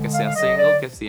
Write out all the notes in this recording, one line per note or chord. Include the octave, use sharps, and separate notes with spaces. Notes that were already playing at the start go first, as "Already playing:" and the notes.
Already playing: D3 G#3
F5
F5
D3 F#3 D#5
D5